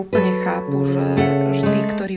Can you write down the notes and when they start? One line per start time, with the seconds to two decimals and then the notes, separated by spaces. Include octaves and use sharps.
0.13 F#3 A4 B4
0.68 C#3
1.16 A3 A4 F#5
1.63 G#3 A3